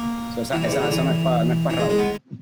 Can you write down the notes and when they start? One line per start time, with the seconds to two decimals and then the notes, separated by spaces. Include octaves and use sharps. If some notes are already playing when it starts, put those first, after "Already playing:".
Already playing: A#3
0.52 E3
0.63 C3
0.72 C#3
0.82 D3
0.91 E3
1.70 E3
1.79 G#3
1.89 G#3
1.98 B3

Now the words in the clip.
esa, esa, esa, no es para no es para Raúl.